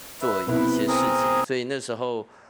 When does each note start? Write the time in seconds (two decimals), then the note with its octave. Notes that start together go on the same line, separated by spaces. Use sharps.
0.21 B4 E5
0.47 C3 B3 E4 B4
0.88 C4 G#4 A#4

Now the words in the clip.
做一些事情，所以那时候